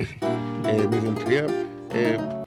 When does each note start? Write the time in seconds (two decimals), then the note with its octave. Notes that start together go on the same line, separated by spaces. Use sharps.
0.22 A#2 G3 A#3 D4 E4 F#4
0.64 E4 F#4
0.78 F4 G4
0.92 F#4 G#4
1.06 G4
1.16 G#4
1.26 F4 G4
1.48 F4 G4
1.90 C#3 F#3 A3 D4
2.04 D#4
2.18 D#4